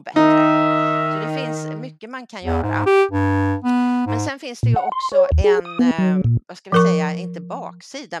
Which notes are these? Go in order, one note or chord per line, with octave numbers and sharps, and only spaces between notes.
D#3 D#4 E5
E2
G#2
G4
G2
B3
G#2
A#2
F#5
C6
C#5
D#2
G#4
D#6
B3
F#3
A#2
F3 A#4 C#6